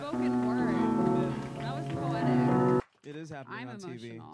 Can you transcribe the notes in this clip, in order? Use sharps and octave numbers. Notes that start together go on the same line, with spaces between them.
B2
E3 A3
E3 A3
C#3 F#3
C#3
E3
C#3
C#3
B2
F#3 B3